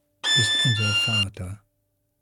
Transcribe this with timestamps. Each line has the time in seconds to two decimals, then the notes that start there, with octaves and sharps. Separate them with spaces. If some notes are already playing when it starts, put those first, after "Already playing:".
0.25 A6
0.79 F6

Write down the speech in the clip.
bist unser Vater